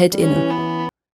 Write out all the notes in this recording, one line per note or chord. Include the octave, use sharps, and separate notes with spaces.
G3
C#4
G3
E3
B3
E3